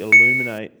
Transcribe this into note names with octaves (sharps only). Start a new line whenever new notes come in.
C#7